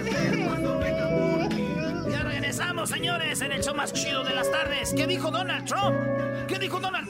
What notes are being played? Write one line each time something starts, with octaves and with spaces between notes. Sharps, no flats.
C#3 E3 G3 D5
C#5
E3 B3 B4
B4
B2 A3 C#4 D5
C#3 G3 C#4 B4
D5
C#5
D5
C#3 F#3 C#4 E5
D5
D5
C#5
C#5
B2 F#3 C#4 C#5
B2 A3 C#4 C#5
D5
C#5
D5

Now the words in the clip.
hacer cuando venga por ti? Ya regresamos, señores, en el show más chido de las tardes. ¿Qué dijo Donald Trump? ¿Qué dijo Donald